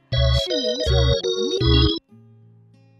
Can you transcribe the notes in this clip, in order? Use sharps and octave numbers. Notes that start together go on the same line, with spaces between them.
C#2 B2 C#5 E5
B4 D#5
D#5
C#2 B2 A#4 C#5
F#4 A#4
C#2 B2 E4 G#4
C#4
D#4
E4